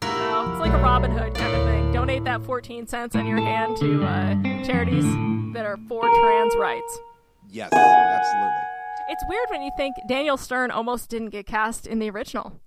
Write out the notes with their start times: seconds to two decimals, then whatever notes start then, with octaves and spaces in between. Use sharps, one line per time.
0.02 A#3 E4 F#4 G4 A#4
0.46 F3
0.64 B1 F#3 G3 A3
1.35 A2 A#3 D5
1.53 D2
3.14 A2
3.38 A4
3.81 D3
4.02 G2
4.45 C4
4.73 F2
4.92 D3
5.04 A2
6.03 A#4
7.72 F#5 G#5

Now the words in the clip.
So it's like a Robin Hood kind of thing. Donate that 14 cents on your hand to uh, charities that are for trans rights. Yes, absolutely. It's weird when you think Daniel Stern almost didn't get cast in the original.